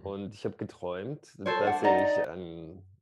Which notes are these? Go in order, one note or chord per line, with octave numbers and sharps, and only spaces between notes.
A4 C5 C#5
D4 F#5
D#4 D5 D#5 A#5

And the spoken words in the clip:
Und ich habe geträumt, dass ich an,